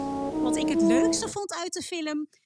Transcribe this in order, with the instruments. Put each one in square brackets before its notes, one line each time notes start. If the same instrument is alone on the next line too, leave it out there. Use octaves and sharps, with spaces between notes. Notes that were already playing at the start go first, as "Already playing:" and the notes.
Already playing: [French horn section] F#2 D#3 F#3 A3 C#4
D#4
G#2 E3 A3 E4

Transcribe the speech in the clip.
Wat ik het leukste vond uit de film